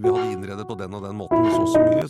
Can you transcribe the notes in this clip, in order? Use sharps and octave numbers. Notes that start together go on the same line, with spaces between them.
F#4
E4
E4
D#4